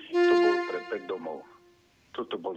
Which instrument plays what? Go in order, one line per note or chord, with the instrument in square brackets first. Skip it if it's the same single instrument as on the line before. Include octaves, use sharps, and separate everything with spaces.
[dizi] F4